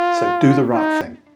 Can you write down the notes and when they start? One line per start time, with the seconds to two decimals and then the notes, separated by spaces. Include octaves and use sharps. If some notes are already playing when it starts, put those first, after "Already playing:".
Already playing: F4
0.71 F4
0.76 D#4